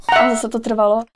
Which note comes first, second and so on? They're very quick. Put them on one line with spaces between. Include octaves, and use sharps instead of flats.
A#5 F#5 E5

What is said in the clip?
A zase to trvalo.